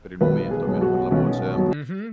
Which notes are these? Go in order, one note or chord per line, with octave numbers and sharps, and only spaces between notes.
B1 B4
G#4
B2 F#3
F#4
B1 C#4
B2 F#3